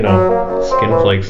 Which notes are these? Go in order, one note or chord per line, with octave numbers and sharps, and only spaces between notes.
F#3
A#3
F#2
C4
E3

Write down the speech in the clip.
know, skin flakes